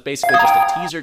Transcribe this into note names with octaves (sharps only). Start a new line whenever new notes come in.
F5
G#6
D#6
A#5
G5